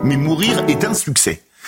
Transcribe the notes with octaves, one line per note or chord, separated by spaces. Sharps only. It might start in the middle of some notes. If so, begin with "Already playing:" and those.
Already playing: D3 G3 B3 D#4
D#3 F#3 A3